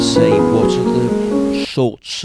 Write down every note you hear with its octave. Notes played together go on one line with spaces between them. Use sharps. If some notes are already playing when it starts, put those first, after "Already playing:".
Already playing: A#2 C#4
E3 B4
G#4
B3
F#3 G#4
A#3
G#3
C#4